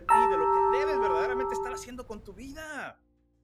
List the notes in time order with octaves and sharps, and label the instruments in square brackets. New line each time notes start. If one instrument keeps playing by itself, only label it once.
[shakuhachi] G4 [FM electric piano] A5 A#5 E6